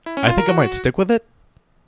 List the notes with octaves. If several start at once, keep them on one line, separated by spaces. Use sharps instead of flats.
E4
C#4
F4
A#4
F#4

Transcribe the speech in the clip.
I think I might stick with it.